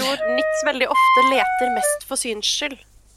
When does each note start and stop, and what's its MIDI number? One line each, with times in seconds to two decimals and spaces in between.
0.19 0.70 75
0.94 1.28 84
1.34 1.80 78
1.82 1.95 74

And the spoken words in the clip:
Jeg tror Nix veldig ofte leter mest for syns skyld.